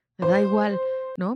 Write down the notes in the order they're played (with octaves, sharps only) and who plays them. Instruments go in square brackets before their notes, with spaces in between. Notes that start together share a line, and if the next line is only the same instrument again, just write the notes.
[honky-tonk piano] C5